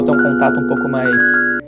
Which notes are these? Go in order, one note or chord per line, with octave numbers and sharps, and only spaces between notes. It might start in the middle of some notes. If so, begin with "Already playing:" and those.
Already playing: B3 F4 G#4
F6
F#6
F6
F#6
G#6
F#6
F6